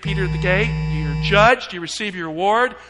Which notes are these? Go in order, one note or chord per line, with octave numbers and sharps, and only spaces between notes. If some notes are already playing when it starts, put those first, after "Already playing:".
A#1 D#3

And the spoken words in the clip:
Peter at the gate, you're judged, you receive your reward,